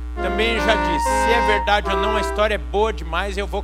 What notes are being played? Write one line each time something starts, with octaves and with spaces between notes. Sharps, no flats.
C3 G#3 F4
F3 G3 D4 A#5
G#3 C4 C5
E4 G4